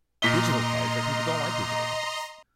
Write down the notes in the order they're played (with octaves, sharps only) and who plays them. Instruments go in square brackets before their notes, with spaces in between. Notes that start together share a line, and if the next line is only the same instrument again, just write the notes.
[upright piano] A#2 B6 G7 [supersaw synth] D#5 A#5 C6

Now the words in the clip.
digital cards, right? People don't like digital cards.